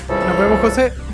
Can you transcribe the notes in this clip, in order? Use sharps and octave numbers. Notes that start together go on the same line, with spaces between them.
C#3 E3 F3 G3 A4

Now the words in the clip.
Nos vemos, José.